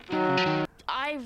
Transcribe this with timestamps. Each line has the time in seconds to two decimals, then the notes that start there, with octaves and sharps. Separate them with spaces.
0.12 D#3 F#3
0.29 C#3
0.38 F3
0.46 D#3